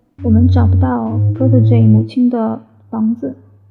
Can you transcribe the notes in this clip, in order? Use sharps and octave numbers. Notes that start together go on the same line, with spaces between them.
F#2
G#2
A2